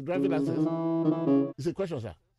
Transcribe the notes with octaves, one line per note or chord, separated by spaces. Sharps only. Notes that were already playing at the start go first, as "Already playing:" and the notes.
C#3
E3
D#3
E3
D#3
E3
C#3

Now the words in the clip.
driving license? It's a question, sir.